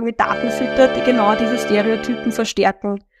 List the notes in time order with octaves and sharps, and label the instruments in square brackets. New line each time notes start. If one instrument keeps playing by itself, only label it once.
[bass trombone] D2 [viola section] A4 D5 G5 [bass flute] E5